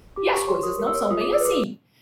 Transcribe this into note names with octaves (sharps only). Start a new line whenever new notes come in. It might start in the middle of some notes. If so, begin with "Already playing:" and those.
G4 D6
G4 C#6
C#5 C6
A#4 D#6
A#4
E6
C#5
F4 D#6
D6
G#4
E6
B4 D6